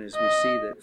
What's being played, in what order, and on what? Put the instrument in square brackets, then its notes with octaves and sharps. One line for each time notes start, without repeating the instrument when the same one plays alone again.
[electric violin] D#5